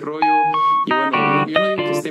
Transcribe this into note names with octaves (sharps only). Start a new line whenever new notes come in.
G#5
C#6
D#4
D3 G3 F#4 G4 C#6
D#5
D3 F4 D5